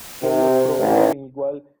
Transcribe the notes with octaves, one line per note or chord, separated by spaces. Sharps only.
C3
A1